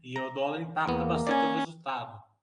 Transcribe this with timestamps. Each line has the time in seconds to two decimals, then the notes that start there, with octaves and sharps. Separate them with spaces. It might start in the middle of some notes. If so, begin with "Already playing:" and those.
0.16 A#5
0.88 E2 A#3 B3
1.27 C#4 D5 G#5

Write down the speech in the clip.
E o dólar impacta bastante o resultado